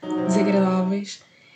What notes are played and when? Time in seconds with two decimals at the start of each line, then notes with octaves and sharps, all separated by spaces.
0.02 F#3 D#4
0.17 C3 C4
0.25 E4
0.32 C3 D#4